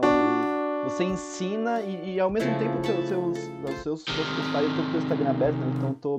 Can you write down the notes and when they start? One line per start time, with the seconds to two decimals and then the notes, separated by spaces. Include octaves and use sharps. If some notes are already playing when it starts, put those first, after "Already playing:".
0.03 D4 F#4 D5
2.40 C#3 F3 A3 E4
2.84 A5 B5 C#6
3.35 A4
3.67 F4 C5
4.08 C3 D#3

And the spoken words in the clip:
O, você ensina e, e, ao mesmo tempo seus, seus, seus, suas postagens. Eu tô com o teu Instagram aberto, né? Então tô